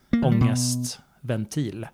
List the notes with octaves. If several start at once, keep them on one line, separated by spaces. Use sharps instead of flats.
A#3
D#3
G3
B2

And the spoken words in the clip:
ångestventil.